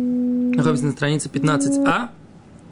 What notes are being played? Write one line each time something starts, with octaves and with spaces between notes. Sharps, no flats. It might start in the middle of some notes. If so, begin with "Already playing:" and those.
Already playing: B3
C#4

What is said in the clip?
находимся на странице 15а.